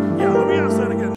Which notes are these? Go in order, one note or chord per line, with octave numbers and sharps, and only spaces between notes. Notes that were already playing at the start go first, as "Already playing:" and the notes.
Already playing: G2 A3 D4
E3
G4
E3
A#4
G2
A3
A3